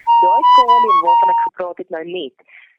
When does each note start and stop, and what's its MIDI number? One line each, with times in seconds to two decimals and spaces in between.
0.06 0.37 82
0.41 0.60 83
0.68 0.86 83
0.87 0.99 85
1.05 1.45 82